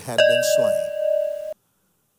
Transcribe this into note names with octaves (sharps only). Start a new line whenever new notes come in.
D5 D#5